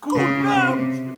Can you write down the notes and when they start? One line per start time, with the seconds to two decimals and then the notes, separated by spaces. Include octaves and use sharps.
0.16 C#3
0.55 C3